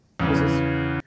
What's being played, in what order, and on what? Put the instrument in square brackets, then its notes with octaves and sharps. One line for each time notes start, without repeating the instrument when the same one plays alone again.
[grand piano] E2 C#3 E3